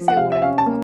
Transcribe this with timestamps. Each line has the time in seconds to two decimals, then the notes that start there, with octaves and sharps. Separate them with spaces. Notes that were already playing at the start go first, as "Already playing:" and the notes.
Already playing: F3
0.08 F#5
0.17 C3 F5
0.32 E5
0.42 C#4 F5
0.58 A5
0.66 A#3